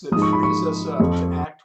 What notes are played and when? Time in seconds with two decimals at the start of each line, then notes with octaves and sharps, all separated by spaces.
0.12 G#2 F3 D#6
0.22 C#6
0.33 B5
0.43 C#6
1.00 F2 F3